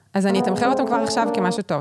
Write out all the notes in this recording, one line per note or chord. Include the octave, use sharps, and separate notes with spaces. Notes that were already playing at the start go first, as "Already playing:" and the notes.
A#3
G#3 B3
C4
A3
C#4
A#3 D4